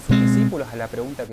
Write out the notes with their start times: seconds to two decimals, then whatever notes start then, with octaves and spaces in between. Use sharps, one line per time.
0.09 B2 G#3 C4